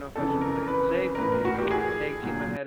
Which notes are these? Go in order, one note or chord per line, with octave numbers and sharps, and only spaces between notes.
F2 C#3 E3 A4
A#4
B4
A#4
A2 E3 B4
A#4
F#4
G4
G#4
A#2 F#3